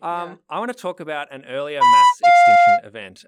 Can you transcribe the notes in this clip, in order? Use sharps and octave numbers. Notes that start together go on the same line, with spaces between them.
B5
F5